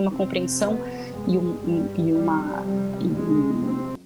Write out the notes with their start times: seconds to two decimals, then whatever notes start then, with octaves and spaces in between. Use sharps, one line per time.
0.11 F2 C3 C4
0.61 B3
1.11 G2 G#3
1.62 G3
2.12 F2 C3 G3
2.62 G3
3.13 F2 C3 G#3
3.63 C4